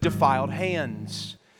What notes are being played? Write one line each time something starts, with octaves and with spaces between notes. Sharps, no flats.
G#2 D#3 F#3